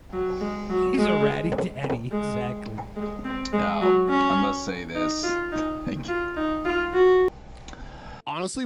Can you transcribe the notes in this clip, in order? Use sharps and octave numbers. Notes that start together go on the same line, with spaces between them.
F#3
G#3
F#3
G#3
G#3
G#3
C4
G#3
F#3
C#4
D#4
F4
D#4
F4
D#4
F4
F#4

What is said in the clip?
He's a ratty daddy, exactly. Now, I must say this. Like, honestly,